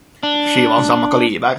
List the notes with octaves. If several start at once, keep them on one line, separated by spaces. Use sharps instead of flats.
D4